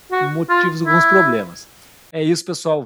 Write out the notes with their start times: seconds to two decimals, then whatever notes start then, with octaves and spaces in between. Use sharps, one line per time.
0.12 F#4
0.50 F4
0.86 E4